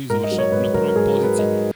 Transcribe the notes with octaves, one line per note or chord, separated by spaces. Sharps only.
G#2 A#4
D#5
F#3
C#5
G#2 B4
F#3 A#4
A#4
G#2 G#4
A#4
F#3
B4
G#2 D#5